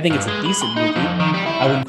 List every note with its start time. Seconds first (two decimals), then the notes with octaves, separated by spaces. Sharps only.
0.10 G2
0.28 G#3
0.46 B5
0.62 C6
0.76 D#4
0.96 F2
1.20 D#3
1.34 G3
1.46 E4
1.66 B1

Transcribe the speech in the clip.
think it's a decent movie. I wouldn't